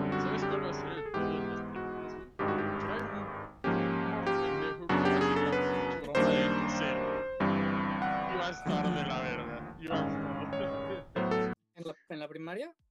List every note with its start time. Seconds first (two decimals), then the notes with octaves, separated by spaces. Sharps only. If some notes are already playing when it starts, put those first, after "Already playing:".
Already playing: F#2 D3 G3 C4
0.12 F#4
0.42 G4
0.51 G#4
0.97 A4
1.06 G#4
1.14 G#2 E3 G#3 B3 G4
1.76 F#4
2.39 G#1 G2 D#3 G#3 G4
2.48 F#4
2.58 G4
3.64 G#2 F3 A#3 C#4 G4
4.27 G4
4.89 F#2 C#3 F#3 B3 D4 F#4
5.05 G4
5.21 G#4
5.36 A4
5.52 B4
6.15 F#2 D#3 G3 A#3 D4 C5
7.40 G1 G2 E3 G3 C4
8.02 F#5
8.65 D#2 D3 F3 A3
9.90 A1 G2 D#3 G#3 C#4 F5
10.53 C#5
11.16 A2 F#3 B3 C5
11.31 A4